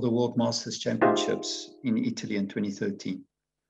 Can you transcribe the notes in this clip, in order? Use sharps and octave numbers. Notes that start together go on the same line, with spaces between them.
D#4 F4 G4 G#4 C5 E5